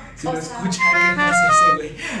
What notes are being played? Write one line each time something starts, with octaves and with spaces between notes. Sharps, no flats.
C6
F4
D4
F5
D#5